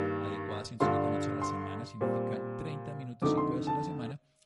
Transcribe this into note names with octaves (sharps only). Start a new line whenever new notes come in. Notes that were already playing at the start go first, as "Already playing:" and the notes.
Already playing: G2 D#3 G3 A#3 D4
G2 D3 G3 D4 F4 C6
C6
A#2 G3 C4
F2 D3 A3 D#4 D6
C6
A5